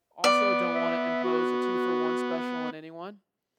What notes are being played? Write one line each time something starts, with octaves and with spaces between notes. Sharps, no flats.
B3 D5
E5
F#4